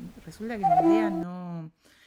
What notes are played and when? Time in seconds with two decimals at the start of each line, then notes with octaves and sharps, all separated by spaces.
0.63 G5
0.70 F5
0.76 F#5
0.82 E4